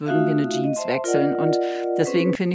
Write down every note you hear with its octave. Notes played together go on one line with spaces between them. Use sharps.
A3 D#4 F4 F#4 E5 F5
D#5
C5 E5 A5 C6
F4 A#4 D5 D#5 F#5
C4 C#4 G#4 B4 C5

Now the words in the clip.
würden wir eine Jeans wechseln. Und deswegen finde